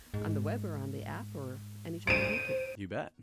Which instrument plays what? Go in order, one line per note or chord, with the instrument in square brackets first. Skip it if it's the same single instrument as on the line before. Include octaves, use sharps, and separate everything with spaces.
[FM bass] G#2
[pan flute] C5 [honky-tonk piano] D7 D#7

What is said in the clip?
on the web or on the app or anytime you need to. You bet.